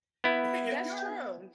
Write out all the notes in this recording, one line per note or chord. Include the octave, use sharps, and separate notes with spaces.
B3 E4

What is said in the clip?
If that's true.